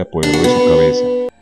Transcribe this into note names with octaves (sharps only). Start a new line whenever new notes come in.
D4
F#4
B3